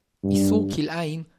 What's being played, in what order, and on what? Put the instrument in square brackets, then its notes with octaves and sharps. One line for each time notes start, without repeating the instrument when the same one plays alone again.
[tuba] G2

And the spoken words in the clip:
איסור כלאיים